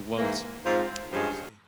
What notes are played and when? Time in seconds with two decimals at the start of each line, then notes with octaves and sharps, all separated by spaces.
0.17 G#2 E3 A#3
0.64 G#2 F3 C4 F4 C5
1.12 G2 F3 G#3 C#4